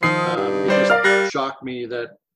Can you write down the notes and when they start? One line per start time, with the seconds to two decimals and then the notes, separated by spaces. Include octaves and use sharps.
0.03 D#3 F3 D#6 C7
0.37 G2
0.68 G3 C5 D5
0.90 A#4 D5 F5 F6
1.04 G3 F6 F#6 A#6